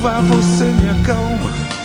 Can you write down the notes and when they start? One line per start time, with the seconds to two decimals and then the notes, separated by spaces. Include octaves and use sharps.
0.19 F3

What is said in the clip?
vá, você me acalma.